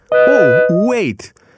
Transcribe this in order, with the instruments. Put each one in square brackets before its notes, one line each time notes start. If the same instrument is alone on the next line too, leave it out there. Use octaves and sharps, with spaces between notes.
[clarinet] B4 [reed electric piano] D#5